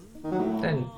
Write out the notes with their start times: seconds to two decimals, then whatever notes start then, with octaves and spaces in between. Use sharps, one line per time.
0.24 D#3
0.32 F#3
0.39 A2